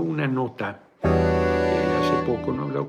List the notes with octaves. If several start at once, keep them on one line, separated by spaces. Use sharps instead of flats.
E2 G3 D4 F#4 B4 C#5 D#5